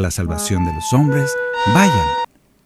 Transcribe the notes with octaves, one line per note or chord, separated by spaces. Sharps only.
G#3
A5
B4
A#5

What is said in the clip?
la salvación de los hombres, vayan.